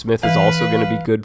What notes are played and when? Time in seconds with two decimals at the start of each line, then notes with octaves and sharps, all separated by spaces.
0.23 E3 B4 F5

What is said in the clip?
Smith is also going to be good